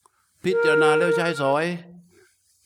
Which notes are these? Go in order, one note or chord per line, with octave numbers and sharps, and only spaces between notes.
A#4